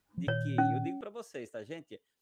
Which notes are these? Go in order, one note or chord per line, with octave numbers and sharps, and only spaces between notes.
F3
A#2 D#3 C#5
C#4